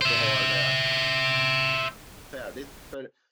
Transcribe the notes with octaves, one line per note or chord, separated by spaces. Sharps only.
C5 E5